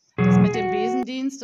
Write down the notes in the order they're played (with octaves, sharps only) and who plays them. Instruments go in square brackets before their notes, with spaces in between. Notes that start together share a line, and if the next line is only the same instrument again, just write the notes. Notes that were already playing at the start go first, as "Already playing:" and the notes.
[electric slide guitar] E2 B2 F#3 G#4
F#4